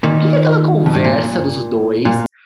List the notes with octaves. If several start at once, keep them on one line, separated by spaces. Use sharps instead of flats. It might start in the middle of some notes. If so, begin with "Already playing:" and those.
A#2 D#3
F2
G2
A#2
A#2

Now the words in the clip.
que é aquela conversa dos dois?